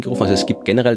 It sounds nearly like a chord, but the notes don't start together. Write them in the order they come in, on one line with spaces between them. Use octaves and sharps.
G3 B3 C#4 F4 D#4